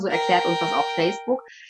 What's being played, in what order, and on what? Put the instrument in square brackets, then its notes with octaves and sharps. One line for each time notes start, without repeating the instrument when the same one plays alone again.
[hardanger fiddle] A#4 G5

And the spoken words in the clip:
so erklärt uns das auch Facebook.